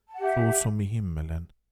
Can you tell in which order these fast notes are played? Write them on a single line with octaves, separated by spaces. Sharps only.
A5 F#5 G4 E5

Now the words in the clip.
så som i himmelen,